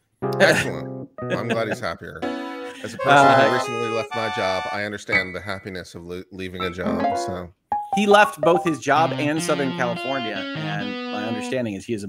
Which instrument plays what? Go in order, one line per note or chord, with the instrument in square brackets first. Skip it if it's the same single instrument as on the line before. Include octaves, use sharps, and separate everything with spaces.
[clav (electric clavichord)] C3 G3 C4 F4 G4 G#4
B2 D#5
[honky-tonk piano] B3 C#4 E4
[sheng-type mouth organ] C5 C#5
C4 B4 D#5 E5 A5 C6
G#4 D#6
F#5 A5 D6
[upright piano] B6 C#7
E6 C#7 D7
G#3 A3 C4
[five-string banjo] C#4 F5
[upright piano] F4 B4
[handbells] G#5
G5
G5
C#6
D#5
G5
D6
[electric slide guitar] C3
F3
F4
C#4
D#3
B3